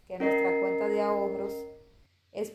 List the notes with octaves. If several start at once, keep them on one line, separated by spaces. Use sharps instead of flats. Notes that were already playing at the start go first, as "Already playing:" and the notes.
C#4 A#4 D#5 C7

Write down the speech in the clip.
que nuestra cuenta de ahorros es